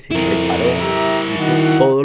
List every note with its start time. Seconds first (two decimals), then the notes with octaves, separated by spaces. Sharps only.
0.12 F2 E4 A#4
0.79 G4 E5 A#5
1.38 D#3 F#4 D#5 F#5